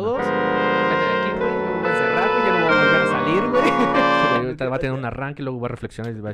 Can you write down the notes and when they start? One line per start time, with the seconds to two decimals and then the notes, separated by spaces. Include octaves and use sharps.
0.15 G2 D3 F3 G#3 B3 A#4 C5
1.00 F#2 D#3 F#3 A3
1.41 A4 B4
1.84 A#2 F#3 A#3 A4 B4
2.67 G2 D#3 G3 A#3 A#4 C5
3.10 B4 C#5
3.52 C#3 F3 A#3 B4 C#5
3.94 C5 D5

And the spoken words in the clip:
todos, vete de aquí, güey. Yo me voy a encerrar, güey. Ya no voy a volver a salir, güey. Sí, güey, ahorita va a tener un arranque, luego va a reflexionar y va a